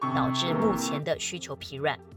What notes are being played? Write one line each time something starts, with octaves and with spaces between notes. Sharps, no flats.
C3 C#6
E3 A#3